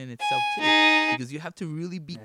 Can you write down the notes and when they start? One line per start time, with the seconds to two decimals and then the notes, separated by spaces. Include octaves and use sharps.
0.20 G#5
0.61 D#4 G#4